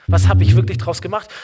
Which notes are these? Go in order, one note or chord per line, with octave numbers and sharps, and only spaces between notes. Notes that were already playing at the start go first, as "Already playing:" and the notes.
F#2
F2
F#2
G#2
A#2